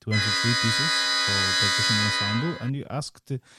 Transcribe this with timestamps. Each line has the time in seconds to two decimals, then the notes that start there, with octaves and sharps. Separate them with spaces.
0.14 C4 C#4 G#4 B4 D#5 B5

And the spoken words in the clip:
twenty three pieces for percussion ensemble, and you asked